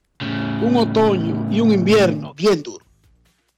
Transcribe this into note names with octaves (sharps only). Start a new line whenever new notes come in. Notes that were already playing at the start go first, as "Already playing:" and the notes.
A2 C#3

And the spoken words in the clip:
un otoño y un invierno bien duro.